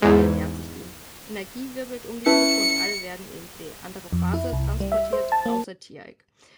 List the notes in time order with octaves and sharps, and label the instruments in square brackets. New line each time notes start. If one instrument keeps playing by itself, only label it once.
[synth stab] E2 G#2
[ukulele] C#4 B4 A5 [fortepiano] E4 [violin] C#7
[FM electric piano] F2
E4
C2
G3
E5
C5
A5
A#3